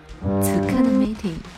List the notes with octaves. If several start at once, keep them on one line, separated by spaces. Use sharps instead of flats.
G2
C4